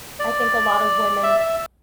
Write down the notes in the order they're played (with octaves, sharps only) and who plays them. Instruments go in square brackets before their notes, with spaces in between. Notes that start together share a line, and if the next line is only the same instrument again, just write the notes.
[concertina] D5
E5
E5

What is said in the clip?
I think a lot of women